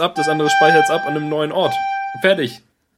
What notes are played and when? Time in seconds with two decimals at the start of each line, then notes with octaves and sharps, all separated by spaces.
0.16 G5
0.45 G5
1.62 G5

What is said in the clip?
ab, das andere speichert's ab an einem neuen Ort. Fertig.